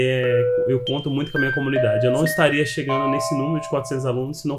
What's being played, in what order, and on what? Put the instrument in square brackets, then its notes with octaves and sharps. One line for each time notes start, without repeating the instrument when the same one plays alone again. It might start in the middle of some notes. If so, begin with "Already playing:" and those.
[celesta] B4
G7
G6
D#5
A#6
D5 E5 G5 C6 C#7 D7